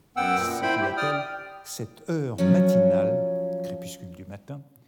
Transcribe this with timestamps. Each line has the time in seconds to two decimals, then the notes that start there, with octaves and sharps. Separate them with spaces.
0.17 F#2 B3 F#5 G5 E6
0.38 A#2
0.62 E4 C5 G5 B5
0.81 G4
0.97 D5 G5 D#6 F6
2.38 F3 F#3 C#4